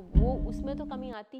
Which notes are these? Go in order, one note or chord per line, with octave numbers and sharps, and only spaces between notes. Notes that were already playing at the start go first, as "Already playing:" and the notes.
G#3 D4